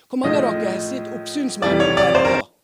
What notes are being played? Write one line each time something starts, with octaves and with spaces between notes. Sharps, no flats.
A2 F3 G#3 D#5
F2 C3 E3 G3 D5
C#5
D5
C5
A#4